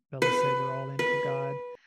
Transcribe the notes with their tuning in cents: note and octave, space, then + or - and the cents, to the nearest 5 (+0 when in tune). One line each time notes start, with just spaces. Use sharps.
B4 +15
B4 -10